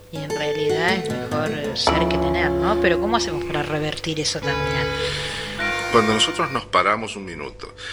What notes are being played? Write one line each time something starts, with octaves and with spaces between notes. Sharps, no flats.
C#4
A4
F#4
A3
B2
A#2
A3
D2
D2 E3 F3 C#4 E4 F4
A1 D2 D3 C#4 A4 B4
D#3 F4 F#6 A#6 D7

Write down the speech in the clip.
Y en realidad es mejor ser que tener, ¿no? Pero ¿cómo hacemos para revertir eso también? Cuando nosotros nos paramos un minuto